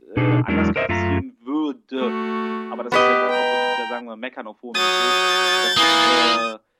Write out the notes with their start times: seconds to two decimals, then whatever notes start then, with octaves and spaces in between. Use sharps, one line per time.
0.17 B2 D4 D#4 G#4 A4
0.48 E2 F#3 G#3 D4 E4 A#4
0.76 A#4 C5 D#5 E5
0.89 F#2 A3 F4 E5 F5 A#5
1.98 A3 F#4
2.92 B3 G4 B4 D#5
3.31 G5 A#5
4.75 F#3 D#6 G6 A6
5.77 E3 A#3 D#6